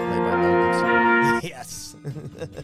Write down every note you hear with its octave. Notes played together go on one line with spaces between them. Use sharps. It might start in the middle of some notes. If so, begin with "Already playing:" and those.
Already playing: F3 A#3 F4
A#2 F3 C4 F4 A#4
A#3 F4 A#4